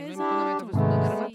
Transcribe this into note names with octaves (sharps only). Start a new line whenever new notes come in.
D4 G4
G#2 C3 D#3 G#3 A3 B3